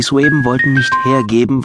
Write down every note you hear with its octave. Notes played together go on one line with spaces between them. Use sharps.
G#6
A#6
G6
C6